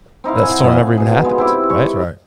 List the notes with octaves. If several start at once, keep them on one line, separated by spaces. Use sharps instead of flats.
C4 D#4 E4 F5
F5 F#5 G#5
B2 G#4
G#3 B3 F4
C4 E4 G4
G#3 G4 C#6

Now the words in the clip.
that storm right. never even happened, right? That's right.